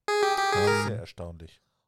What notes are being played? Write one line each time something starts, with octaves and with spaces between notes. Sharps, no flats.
G#4
G4
G4
G#4
A#4